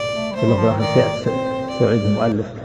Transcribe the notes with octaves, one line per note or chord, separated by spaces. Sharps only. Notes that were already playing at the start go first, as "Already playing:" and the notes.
Already playing: D5
A3
G3
A3 C5
G3
F3
D#3
D#3 D5
C4 C5
D5
A#3